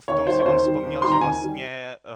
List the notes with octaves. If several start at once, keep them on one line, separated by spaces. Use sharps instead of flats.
D#2 C#5
D#3 G3 C5
C#5
D#2 C5
D#3 G3
D#2
D#3 G3 C6
A#5
D#2 G#5
D#3 G3